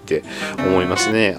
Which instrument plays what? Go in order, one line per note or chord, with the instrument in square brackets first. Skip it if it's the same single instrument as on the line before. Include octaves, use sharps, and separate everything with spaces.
[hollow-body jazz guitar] G2 [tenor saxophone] D#3
[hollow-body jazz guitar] C#3 C4 D4 [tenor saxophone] A3
[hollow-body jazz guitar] F4 C5 [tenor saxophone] F#4